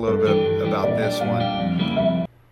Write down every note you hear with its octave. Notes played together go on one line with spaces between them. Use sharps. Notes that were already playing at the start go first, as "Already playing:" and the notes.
G2 A4
E3 G3 D4 G4
G2
E3 G3 D4 G4
A#2 D5
G3 D4 G4
A#2 F5
G3 D4 G4
F2
C#3 G3 A#3 E4
F2 E5